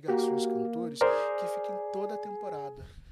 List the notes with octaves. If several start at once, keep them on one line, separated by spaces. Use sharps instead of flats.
A#3 F#4 G4
G#4 A#4 C5 D5